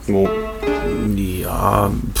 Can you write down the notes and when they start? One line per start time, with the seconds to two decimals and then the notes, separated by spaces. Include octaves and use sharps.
0.25 A3
0.62 D4 G#4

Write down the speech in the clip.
So. Ja,